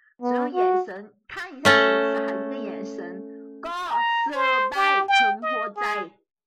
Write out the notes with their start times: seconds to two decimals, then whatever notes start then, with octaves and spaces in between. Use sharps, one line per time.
0.22 B3
0.55 F#4
1.65 A3 C#4 A4
3.90 A#5
4.35 C5
4.76 G4
5.08 G5
5.42 D#5
5.76 G#4